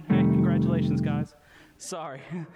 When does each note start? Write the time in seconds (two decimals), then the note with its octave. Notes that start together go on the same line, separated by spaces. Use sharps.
0.10 F2 C3 D#3 G3 A3